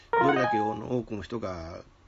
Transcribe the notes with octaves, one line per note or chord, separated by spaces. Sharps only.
A#4
F4
F#5
D#5
G#5